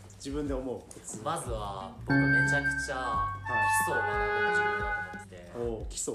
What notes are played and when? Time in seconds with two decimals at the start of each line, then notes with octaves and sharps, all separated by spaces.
2.10 C#3 A5 G6 C#7
3.02 C#6
3.46 A5
3.91 G#3 G#4 G#5 F#6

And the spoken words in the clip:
自分で思う。コツまずは僕はめちゃくちゃはい。基礎を学ぶの重要だと思ってて、おー基礎。